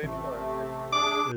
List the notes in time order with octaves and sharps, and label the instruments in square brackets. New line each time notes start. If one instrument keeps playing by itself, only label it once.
[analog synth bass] A1 [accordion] C3 A3
[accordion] D4 G#4 [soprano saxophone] D6